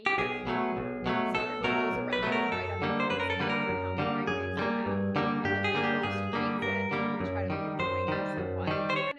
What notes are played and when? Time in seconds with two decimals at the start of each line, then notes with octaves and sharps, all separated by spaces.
0.06 G4
0.18 B1 G#4
0.47 B2 F#3 A3
0.77 B1
1.06 B2 F#3 A3
1.35 B1 A4
1.64 B2 F#3 A3 A#4
1.93 B1
2.13 B4
2.23 B2 F#3 A3
2.32 A#4
2.52 F#2 A4
2.82 D3 G3 A#3
3.00 C5
3.10 F#2 B4
3.20 A#4
3.30 A4
3.40 D3 G3 A#3 B4
3.50 A#4
3.69 F#2
3.98 D3 G3 A#3
4.27 F#2 G#4
4.57 D3 G3 A#3
4.86 G2
5.16 D3 G3 A#3
5.45 G2 G4
5.64 G#4
5.74 D3 G3 A#3
5.84 G4
6.03 G2 G#4
6.33 D3 G3 A#3
6.62 G2 A#4
6.91 D3 G3 A#3
7.20 F#2
7.50 D#3 G3
7.79 F#2 C5
8.08 D#3 G3
8.38 F#2
8.67 D#3 G3
8.90 C5
8.96 C#5